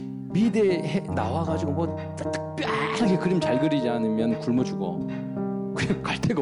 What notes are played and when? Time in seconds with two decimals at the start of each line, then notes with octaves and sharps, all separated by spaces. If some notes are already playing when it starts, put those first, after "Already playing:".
Already playing: C3 G3
0.30 G3
0.69 D#3
1.08 F#2
1.47 F#2
1.86 D#3
2.25 D#3
2.64 A3
3.03 D#3
3.41 D#4
3.80 A3
4.19 D#3
4.58 G3
4.97 C3
5.36 G3
5.75 C2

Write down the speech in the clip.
미대 나와가지고 뭐 특별하게 그림 잘 그리지 않으면 굶어 죽어. 그냥 갈 데가